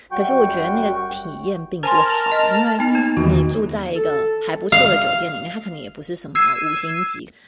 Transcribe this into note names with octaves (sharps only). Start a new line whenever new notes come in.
F#2 G3 F#4 G5 C#6 G6
A#4 C5 G#5 A5 C6 F6
D#5
B3 D#4
A#3
E2 D#3 F#4
A4
F5
E6 G#6 C7 D#7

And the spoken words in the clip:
可是我觉得那个体验并不好，因为你住在一个还不错的酒店里面，它可能也不是什么五星级。